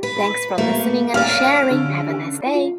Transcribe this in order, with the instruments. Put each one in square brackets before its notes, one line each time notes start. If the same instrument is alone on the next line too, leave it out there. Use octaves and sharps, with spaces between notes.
[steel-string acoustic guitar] B4
[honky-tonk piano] A3 [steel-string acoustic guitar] A#3
[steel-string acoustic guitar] C#4 D5 [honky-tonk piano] F5 F6
[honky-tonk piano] D3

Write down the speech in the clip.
Thanks for listening and sharing. Have a nice day.